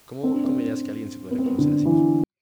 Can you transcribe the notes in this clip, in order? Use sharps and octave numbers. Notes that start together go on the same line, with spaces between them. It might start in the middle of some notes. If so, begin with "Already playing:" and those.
C4
D4
C4
B3
C4
B3
D3
E3